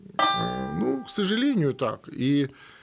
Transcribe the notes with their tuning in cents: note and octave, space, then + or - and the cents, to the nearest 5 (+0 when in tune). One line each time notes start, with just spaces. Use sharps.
G4 +15